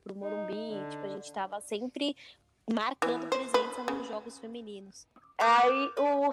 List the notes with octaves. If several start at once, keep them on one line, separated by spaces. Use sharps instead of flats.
D#4
D3
E3
C5
B4
C#3
A#3 B3 D6 G6
B4